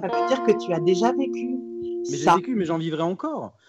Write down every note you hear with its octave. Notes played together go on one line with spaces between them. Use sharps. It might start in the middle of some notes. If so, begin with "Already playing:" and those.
A#3 F4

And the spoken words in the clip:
ça veut dire que tu as déjà vécu. Mais j'ai vécu, mais j'en vivrai encore.